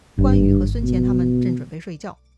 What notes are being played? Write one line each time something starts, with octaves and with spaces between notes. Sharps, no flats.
G#1 G2
B2